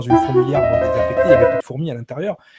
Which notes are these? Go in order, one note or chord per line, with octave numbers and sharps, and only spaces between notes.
E4 G5
F#4
E5
D#5
D#5
C5
D#5
C5 E5
C5 E5
D#5
B4